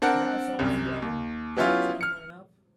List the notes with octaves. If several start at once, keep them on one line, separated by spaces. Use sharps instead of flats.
C4 D4 A#4 F#5
C2 F#2 C3
D#2
F#3 B3 C#4 E4 F4 G4
F6 C#7